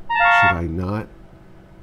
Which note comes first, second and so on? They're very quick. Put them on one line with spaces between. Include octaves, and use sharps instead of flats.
A#5 A5 F5 C#6